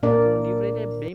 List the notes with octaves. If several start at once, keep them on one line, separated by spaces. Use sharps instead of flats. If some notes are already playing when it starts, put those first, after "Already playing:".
A#2 A#3 D4 A#4 D5